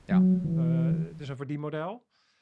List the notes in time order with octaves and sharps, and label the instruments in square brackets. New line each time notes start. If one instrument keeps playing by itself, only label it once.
[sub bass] F#3
E3